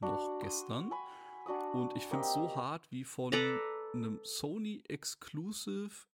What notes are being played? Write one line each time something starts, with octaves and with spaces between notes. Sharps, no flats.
D4 F#4
C6 D#6
G#5 B5
D4 F#4 F#5 D#6
A#3 C4 G4 D#5
A4 B4 D5 A#5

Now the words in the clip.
noch gestern. Und ich finde es so hart, wie von einem Sony Exclusive